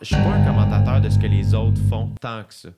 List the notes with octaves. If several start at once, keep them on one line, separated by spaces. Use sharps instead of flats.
G1 G#2